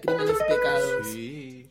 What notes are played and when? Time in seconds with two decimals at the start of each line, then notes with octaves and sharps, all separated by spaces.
0.08 B4
0.18 G#4
0.29 A4
0.40 D#5
0.51 B4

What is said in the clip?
Crímenes y Pecados. Sí,